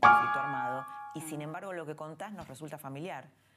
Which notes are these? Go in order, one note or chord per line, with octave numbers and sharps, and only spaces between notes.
G#5 C#6 D6 F6